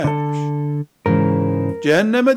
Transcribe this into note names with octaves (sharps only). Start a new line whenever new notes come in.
D3 A4
G#2 C#3 E3 A#4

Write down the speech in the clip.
yapmış. Cehenneme